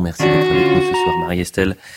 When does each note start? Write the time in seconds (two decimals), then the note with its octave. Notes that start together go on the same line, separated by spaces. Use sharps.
0.19 D#3 C#4 D4 F#4
0.53 D3 C#4 F4
0.94 A#5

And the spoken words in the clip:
Merci d'être avec nous ce soir. Marie-Estelle,